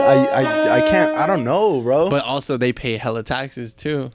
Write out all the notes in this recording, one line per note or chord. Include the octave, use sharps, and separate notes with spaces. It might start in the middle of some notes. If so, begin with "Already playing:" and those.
Already playing: C#4
D#4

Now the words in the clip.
I I I can't. I don't know, bro. But also they pay hella taxes too.